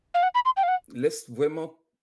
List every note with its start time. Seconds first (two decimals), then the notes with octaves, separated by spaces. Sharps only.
0.14 F5
0.23 F#5
0.35 B5
0.45 C6
0.57 G5
0.63 F5
0.68 F#5